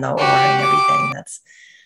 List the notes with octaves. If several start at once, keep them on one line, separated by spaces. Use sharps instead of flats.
F#4 G4
D6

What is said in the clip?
the aura and everything. That's,